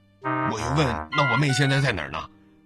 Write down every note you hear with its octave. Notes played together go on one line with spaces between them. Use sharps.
C3 D#4
D#2
B5 C6 F6
F#5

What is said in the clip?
我又问那我妹现在在哪儿呢？